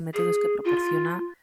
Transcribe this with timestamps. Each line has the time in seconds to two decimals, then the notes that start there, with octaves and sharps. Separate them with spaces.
0.14 G#4
0.64 F4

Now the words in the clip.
método es que proporciona